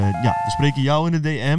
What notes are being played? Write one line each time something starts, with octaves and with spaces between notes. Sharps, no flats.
G#5
F5
A5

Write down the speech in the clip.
ja, we spreken jou in de DM.